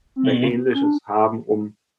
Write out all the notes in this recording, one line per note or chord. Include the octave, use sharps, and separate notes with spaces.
C4
C#4
D4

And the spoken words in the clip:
mhm. ähnliches haben, um